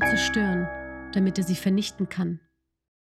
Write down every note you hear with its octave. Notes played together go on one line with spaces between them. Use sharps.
C2 G#5 G#6 C#7 D7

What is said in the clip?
zerstören, damit er sie vernichten kann.